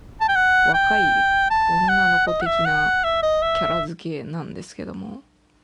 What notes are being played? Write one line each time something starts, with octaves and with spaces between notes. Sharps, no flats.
A5
G5
F#5
G5
A5
F#5
D#5
F#5
E5
F#5
E5
D#5
E5